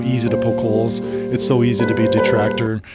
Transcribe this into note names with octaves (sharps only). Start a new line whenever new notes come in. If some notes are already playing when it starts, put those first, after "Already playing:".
Already playing: A#2 G3 D5
A#2 C5
G3
G3
G3
A#2 B4
C5
G3 B4
B4